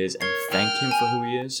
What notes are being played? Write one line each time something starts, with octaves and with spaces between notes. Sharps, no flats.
A#4 C#5 G#6 C7
G5 F6
G#5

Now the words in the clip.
is and thank Him for who He is,